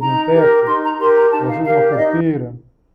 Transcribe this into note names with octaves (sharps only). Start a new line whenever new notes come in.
D#4 A#5
G4 A#4
D#4 C6
A#5
G4 A#4 C6
A#5
D#4 A5
F5
G4 A#4 F5
D5
D#4 D#5